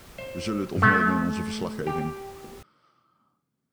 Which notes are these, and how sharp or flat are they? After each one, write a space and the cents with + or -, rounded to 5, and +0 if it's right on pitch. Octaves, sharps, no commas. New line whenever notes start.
C5 +20
A3 -35
G4 +0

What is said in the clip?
We zullen het opnemen in onze verslaggeving.